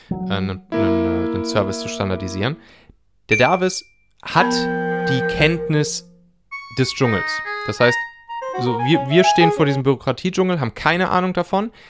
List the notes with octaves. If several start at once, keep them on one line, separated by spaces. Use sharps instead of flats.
F#3
A#3 E4
D7
F3 B3 A#4 G5 A5 B5
C#6
D#4
G#4
A#5
A#5
C5
F#4
A#4
G#5
C#4
E5
G#5
G#4
C#4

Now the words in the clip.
einen, äh, einen, äh, einen Service zu standardisieren, der Davis hat die Kenntnis des Dschungels. Das heißt, so, wir, wir stehen vor diesem Bürokratiedschungel, haben keine Ahnung davon.